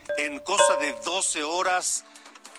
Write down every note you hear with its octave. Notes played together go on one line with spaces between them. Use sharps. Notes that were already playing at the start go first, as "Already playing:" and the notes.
D5
C#5 D5 A#5 C6